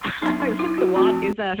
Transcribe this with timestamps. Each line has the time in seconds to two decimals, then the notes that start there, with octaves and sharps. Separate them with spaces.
0.22 F#3 B3 D4 D#4
0.40 D#4
0.59 E4
0.78 F#4
0.96 F3 A3 C4 F#4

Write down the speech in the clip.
I was like, what is that?